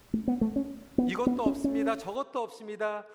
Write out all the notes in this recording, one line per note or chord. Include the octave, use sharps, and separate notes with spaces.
A3
B3
A3
C#4
B3
B3
C#4
C#4